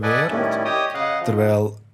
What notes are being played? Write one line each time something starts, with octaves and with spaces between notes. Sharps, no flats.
A4 B4 D5 D#5 F#5 G#5
A2 D#3 G3 C#4 E4
G4 C#5 D#5 G5 D#6
C#3 D#5 F5 F#5
F3